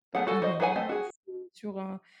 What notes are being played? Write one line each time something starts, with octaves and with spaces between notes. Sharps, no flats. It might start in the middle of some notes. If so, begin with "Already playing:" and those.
A3 B3 G#4 F#5
F#4 A4 G#5
F#4 C5 D#5
F#3 G#4 B4 F#5 G#5
A3 C4 D#5
F#4 G#4